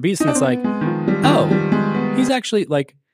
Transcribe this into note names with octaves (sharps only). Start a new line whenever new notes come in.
D#4
D4
C4
B3
G#3
D#3
F3
G3
D#3
F3
G3
G#3
B3